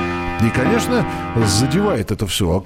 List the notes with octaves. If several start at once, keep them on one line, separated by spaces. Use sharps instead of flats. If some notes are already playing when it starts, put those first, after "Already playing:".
Already playing: F2 F3
D#3
F2 F3
D#2 D#3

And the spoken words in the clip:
И, конечно, задевает это все.